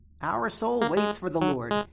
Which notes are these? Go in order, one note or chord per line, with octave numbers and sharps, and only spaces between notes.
A#3
G#3
F#3
G#3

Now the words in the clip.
Our soul waits for the Lord.